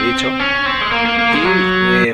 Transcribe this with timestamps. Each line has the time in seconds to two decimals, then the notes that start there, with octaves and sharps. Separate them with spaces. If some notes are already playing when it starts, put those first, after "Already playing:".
Already playing: C4
0.39 C#4
0.66 C4
0.81 G#3
0.92 A#3
1.06 A#3
1.19 A#3
1.32 G#3
1.45 F#3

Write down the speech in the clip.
he dicho, y eh,